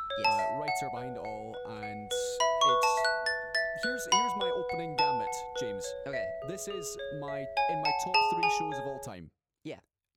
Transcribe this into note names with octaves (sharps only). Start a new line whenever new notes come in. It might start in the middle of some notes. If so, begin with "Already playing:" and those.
Already playing: E6
C#5
A5
E5
F#5
B4
F#5
B4
F#5
B4
E5 B5
C#6
B4
A5
E5
F#6
B4 A6
E5 A6
B4 F#6
F#5 B5
B4
F#5
B4 A5
F#5
B4
C#5
E5
G#4
G#4
C#5
E5
C#5 G#5
F#5 A5
G#4 A5
G#4 G#5
C#5